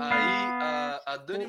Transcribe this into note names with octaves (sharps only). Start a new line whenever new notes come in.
B3 F5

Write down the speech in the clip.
Aí a, a Dani Oh.